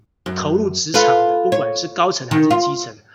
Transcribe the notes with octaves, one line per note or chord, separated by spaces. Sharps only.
F#2
F4 A4 B4
C#5
D#3
F4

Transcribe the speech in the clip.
投入职场的，不管是高层还是基层。